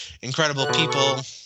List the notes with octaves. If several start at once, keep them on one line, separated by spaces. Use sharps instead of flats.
D3 F#6
B2
A4 C#6